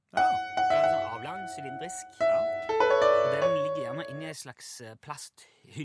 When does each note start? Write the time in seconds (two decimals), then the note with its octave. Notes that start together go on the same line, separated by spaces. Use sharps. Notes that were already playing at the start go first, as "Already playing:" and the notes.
0.17 F#5
0.57 F#5
0.70 E5
0.84 F#5
2.21 E5
2.69 A4
2.80 B4
2.90 C#5
3.02 D5
3.42 C#5